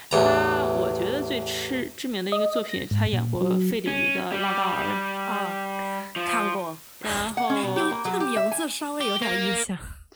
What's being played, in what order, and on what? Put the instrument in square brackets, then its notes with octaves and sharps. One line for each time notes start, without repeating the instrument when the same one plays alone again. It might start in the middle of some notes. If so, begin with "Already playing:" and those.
[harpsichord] A1 E2 A#5
[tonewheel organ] D#5
A#6
G#2
A#2
F#3
[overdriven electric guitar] C#4
G3
F3
[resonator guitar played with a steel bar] F#5
C#4
B2
G4
A#3
F#3
G4
E5
G#5
[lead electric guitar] G4
A#3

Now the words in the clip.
他我觉得最知知名的一个作品，他演过费里尼的《浪荡儿啊、看过，》，然 后因为这个名字稍微有点印象。